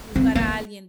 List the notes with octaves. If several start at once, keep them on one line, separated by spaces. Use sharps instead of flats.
C4
A#3